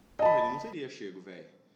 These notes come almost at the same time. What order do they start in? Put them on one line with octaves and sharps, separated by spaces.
D#5 A5 B5